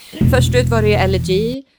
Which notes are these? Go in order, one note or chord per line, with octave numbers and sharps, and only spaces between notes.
E1 E3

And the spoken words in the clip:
Först ut var det ju LG,